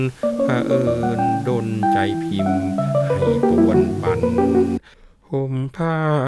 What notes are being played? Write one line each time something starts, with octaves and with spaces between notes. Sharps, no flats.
A#3 D5
C#4 C#5
E4
A#3 C#5
E2 D5
G3 F#5
C#4 G5
C#3
G3
G3
E4 G5
E4
E3
G3
E5
C#4 F#5
G3
C#3 E5
C#3 D5
C#3 B4
B4
A#3 A#4
A#3 G4
G3 E4
D3 F#4
G2
A#2 A#4
A#3 B4
C#4 G4
A#3 F#4